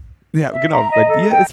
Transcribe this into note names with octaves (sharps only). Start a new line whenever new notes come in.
E5
A#5
D#5
A4
G5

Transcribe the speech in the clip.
Ja, genau. Bei dir ist